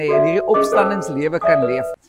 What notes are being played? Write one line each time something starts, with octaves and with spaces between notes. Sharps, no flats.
F#4 A4 D5 E5
C#4 G#4 D#5 D6
A4 C5 C#5 G5 A5 E6
D5 E5 G#5 D#6
B4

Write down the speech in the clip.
hê en hierdie opstandingslewe kan leef.